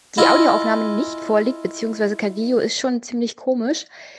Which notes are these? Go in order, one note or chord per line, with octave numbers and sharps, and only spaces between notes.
E4 F4 D#5 G#5